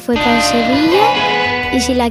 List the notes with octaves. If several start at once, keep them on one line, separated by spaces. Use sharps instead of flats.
D4 D#4 F4
B4
C5 G#5
B3 G#4
B3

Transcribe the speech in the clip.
fue para Sevilla y si la